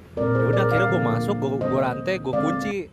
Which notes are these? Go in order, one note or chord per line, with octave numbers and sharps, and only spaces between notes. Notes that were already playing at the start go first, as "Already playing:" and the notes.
A#2 G#3 C4 A#4 D5
G#4 C5
A#4 D5
D5 F5
D3 F3 A#3
D3 G#3 C4 C5 D#5
D3 G#3 C4 D5 F5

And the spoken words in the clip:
Ya udah akhirnya gue masuk gue gue rantai gue kunci.